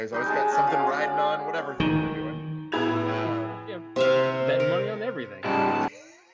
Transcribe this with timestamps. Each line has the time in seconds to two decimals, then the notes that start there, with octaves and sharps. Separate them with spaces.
0.12 G3 D#4 G4
0.26 G#3 G#4 A5
0.52 C#4 D5
0.67 G#3 F#4 F5
0.87 D5
1.56 C#5 G5
1.80 D#3
2.72 A2 B3 E4 G#4 G#6 F7
3.96 C3 E5 F5
4.60 A#4
5.44 G#2 C#3 G3 F#5 A5